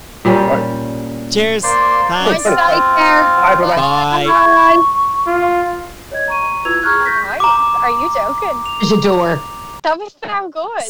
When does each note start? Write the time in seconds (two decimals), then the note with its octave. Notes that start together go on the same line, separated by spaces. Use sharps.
0.25 A#2 G3 C#4
1.63 A#3 C5 D5 C6
2.14 D5
2.46 C4 F4
4.26 C#6
5.27 F4
6.11 C#5 D#5 G#6
6.28 A#5 C#6 D#7
6.65 E4 F4 B4 E6 G#6 F7
6.82 G#4 A#5 C#6 F6 F#6 G#6
7.06 C#6 G6 A#6 B6
7.40 A#5 D6
8.66 F7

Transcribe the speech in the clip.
All right. Cheers. Mind Thanks. yourself. Take care. Bye. Bye. Bye. Bye. Bye. Guys, are you joking? J'adore. That was so good.